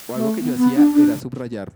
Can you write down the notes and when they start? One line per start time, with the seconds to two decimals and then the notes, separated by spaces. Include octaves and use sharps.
0.15 A3
0.40 B3
0.57 B3
0.76 D4
0.94 D4